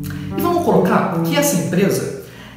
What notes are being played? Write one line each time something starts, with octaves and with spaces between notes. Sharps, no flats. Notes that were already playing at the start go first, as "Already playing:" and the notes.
Already playing: G1 F#2 D3
G3
F#3
E3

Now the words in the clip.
E vamos colocar que essa empresa,